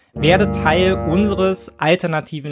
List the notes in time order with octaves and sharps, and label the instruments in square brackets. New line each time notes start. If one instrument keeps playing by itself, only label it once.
[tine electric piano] D2 G2 [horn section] A#2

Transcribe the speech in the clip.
werde Teil unseres alternativen